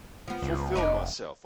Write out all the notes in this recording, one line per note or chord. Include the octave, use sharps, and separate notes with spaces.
F3 B3
C#2
F1 D4 D#4 B4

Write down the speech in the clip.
fulfill myself.